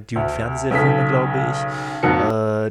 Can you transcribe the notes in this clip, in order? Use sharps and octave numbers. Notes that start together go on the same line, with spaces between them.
D2
B1 C#3 A4 B6
F2 G#2 A#3 F4 F#4 C#7